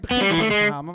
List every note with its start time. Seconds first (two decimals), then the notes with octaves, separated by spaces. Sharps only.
0.11 B3
0.21 G3
0.31 E3
0.41 A3
0.51 G#3